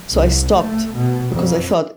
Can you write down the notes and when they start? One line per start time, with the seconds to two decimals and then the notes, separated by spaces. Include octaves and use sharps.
0.10 C2
0.52 A3
0.94 B2
1.31 F2